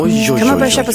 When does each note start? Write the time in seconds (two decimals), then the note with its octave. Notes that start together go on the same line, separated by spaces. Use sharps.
0.04 A3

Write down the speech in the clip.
Oj, oj, Kan man oj, börja oj, köpa oj.